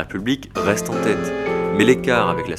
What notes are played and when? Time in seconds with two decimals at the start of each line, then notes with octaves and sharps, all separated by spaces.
0.55 F3 A3 D#4 D#5
0.92 A2 C3 F3 C#4 G#4 D5 E6
1.46 F3 G4 A4 C#7
2.14 B2 B4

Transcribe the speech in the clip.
République reste en tête, mais l'écart avec la